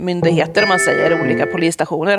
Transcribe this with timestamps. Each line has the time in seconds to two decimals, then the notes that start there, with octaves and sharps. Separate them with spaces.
0.23 E3
0.57 G4 E5 A6 C#7
0.98 F4 A4 C5